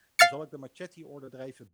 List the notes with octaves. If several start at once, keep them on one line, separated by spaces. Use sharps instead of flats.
F5 F6 A6 C#7